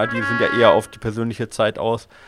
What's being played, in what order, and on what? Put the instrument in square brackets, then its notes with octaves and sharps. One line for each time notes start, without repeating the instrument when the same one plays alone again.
[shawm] E4
C#4
C5
C#4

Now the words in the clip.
ja, die sind ja eher auf die persönliche Zeit aus,